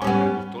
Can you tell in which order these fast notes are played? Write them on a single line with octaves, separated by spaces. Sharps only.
C#4 G3 B3